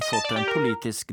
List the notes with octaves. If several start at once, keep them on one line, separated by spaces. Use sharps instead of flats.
D#5
A5
D5
G4
A#4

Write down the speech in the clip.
fått en politisk